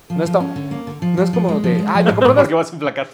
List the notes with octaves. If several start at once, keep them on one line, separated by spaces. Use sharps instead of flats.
F3
F3
C#4
D3
A#3
D3
F3
F3
F3
G#3
F3
G#3
F3
A2
A2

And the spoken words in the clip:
No es, tan- no es como de, ay, me compré unas Porque vas a emplacar.